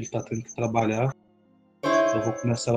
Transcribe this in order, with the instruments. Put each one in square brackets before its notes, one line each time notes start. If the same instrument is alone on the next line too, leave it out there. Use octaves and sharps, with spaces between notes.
[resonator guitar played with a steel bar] D#4 E4 G#4 C5 C#5